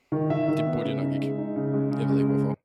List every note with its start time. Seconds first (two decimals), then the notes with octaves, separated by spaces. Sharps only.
0.12 D#3
0.30 D#3 E5
0.48 D#3
0.66 B3
0.84 C#3
1.02 D#4
1.20 G#3
1.38 D#4
1.56 C#3
1.74 G#3
1.91 C#3
2.10 G#3
2.28 C#3